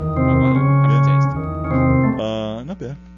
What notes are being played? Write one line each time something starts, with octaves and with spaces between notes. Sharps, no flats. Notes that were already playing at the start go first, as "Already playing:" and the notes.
Already playing: E2 D#3
C3 C4
C#3 C#4
E2 D#3
C#4
C3 C4
A3